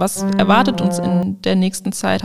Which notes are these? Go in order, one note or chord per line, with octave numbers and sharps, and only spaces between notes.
G3
F3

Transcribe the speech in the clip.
Was erwartet uns in der nächsten Zeit?